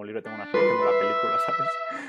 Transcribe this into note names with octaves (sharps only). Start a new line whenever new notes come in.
D4
B4 C6
E5